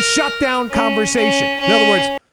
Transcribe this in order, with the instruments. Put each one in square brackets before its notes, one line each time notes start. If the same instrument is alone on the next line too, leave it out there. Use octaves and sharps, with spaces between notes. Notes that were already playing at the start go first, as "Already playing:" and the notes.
Already playing: [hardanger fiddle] A#4
C#4
C#4
C#4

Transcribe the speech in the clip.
shut down conversation. In other words,